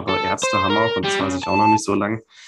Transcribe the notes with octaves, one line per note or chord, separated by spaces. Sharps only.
A4
C5
A#4
G3
C#3
A5